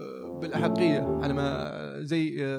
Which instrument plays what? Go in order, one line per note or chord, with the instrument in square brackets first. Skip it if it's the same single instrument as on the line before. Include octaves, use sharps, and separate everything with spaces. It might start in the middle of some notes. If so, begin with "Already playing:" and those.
[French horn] F2
[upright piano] A2 F3 [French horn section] D#3 C#4 [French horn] A3
[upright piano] D#2 [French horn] G4